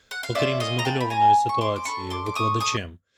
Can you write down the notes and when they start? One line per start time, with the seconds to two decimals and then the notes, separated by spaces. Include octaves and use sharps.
0.11 F#5
0.23 F5
0.35 A#3 C#4 F4 D5 E5
0.60 D#5 F5
0.79 A#5
0.85 G5 A5
1.00 B5
1.10 G#5 A#5
1.49 C#6
1.61 C6 D6
1.76 D6
1.85 D4 F#4 A4 B5 C#6
2.10 C6 D6
2.26 D6
2.35 C#6 D#6
2.60 C#6 D#6